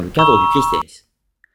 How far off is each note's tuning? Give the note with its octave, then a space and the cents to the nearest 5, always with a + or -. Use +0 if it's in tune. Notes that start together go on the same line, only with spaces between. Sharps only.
A#5 +35 C#6 +0 E6 +0